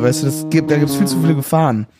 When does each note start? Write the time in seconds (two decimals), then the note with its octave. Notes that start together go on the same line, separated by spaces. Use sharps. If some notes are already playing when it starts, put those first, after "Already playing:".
Already playing: D#3
0.67 D#3
0.88 C#3
1.10 C3
1.23 C#3